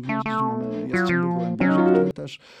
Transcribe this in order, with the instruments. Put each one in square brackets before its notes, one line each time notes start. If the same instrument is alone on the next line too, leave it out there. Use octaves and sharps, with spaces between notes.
[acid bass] A3
A3
[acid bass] F#3 [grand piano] F4
[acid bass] F3
[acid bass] F#3 [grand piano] C#4
[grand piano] D#4
F4
F#4
A#4